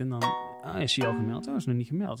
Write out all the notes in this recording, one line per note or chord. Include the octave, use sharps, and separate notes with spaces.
B2 A#5 C#6
A#3 G4 F#5 A#5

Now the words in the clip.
En dan, ah, is hij al gemeld? Oh, is nog niet gemeld.